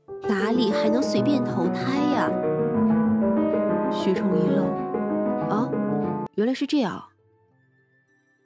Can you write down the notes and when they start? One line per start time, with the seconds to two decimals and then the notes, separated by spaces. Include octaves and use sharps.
0.08 G4
0.24 G4
0.39 A3
0.55 F3
0.71 D4
0.86 D#4
1.02 G#3
1.17 B2
1.34 B3
1.49 B2
1.64 F#3
1.81 B2
1.96 B3
2.12 D#4
2.28 F#3
2.43 D#3
2.59 A#3
2.74 A2
2.90 E3
3.06 A2
3.21 G3
3.37 D#4
3.53 G#3
3.69 F3
3.84 C4
4.00 E4
4.16 G#3
4.31 D#3
4.47 C#4
4.63 F#4
4.79 C4
4.94 G#3
5.10 D#4
5.25 B3
5.41 E3
5.57 C#3
5.73 G#3
5.88 D3
6.04 F3